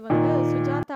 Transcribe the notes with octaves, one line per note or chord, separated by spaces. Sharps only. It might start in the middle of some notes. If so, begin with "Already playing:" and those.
A#2 D#3